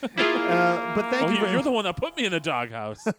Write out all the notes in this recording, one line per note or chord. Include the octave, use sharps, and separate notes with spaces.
A#3 E4 F4 G#4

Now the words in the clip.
uh, but thank Oh, you you, for you're the one that put me in the doghouse.